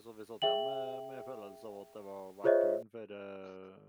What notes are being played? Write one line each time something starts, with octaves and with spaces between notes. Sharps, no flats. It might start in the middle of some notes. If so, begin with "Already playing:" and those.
G#4 E5 G5 F#7
F4 G#4 C5 C#5 D#5 E5